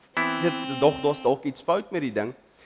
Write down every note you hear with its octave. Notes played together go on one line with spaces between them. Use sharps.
E3 B3 C4 E4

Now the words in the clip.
weet dog daar's dalk iets fout met die ding.